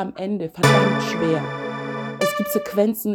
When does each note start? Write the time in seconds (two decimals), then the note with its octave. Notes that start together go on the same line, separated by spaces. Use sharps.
0.63 C#3 A3 B4 D6 A6
2.21 D5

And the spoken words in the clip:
am Ende, verdammt schwer. Es gibt Sequenzen,